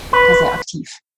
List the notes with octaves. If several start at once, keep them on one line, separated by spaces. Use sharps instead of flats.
B4